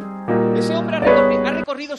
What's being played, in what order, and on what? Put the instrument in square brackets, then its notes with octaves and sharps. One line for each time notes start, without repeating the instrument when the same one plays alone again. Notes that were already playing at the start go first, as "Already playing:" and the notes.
Already playing: [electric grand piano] G3 C4 D#4 G#4
A#2 G3 A#3 D#4 F#4
[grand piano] D5
[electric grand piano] G3 B3 D#4 G#4 [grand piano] B4 C#5